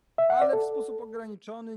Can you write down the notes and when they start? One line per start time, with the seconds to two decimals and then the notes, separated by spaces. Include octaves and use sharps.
0.18 E5
0.30 F#5
0.41 D5
0.53 A4